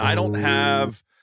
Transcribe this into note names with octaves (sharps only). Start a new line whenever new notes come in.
G#2
F4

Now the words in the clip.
I don't have